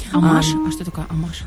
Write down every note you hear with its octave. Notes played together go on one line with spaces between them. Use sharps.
D4
D#4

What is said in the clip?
Амаш? ам, А что такое амаш?